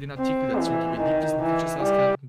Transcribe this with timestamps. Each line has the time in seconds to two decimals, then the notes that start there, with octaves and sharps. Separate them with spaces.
0.18 C4
0.59 E3
1.01 D#3
1.42 E3
1.83 G3